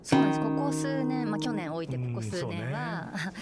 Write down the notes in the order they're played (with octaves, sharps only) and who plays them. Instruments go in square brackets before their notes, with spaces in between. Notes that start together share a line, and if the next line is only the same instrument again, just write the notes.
[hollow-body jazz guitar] D#3 [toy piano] C#4 F#4 B5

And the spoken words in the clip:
そうなんです。ここ数年、まあ、去年置いてここ数年は、ね、